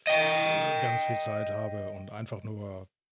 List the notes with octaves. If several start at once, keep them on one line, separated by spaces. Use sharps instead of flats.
D#5 G5